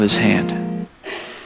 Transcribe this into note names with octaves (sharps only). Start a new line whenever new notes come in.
F3 G#3 A#3 F4